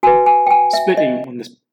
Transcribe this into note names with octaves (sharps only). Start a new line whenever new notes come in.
F#4 B4 G#5
G#5
G5
G#5
E5
D#5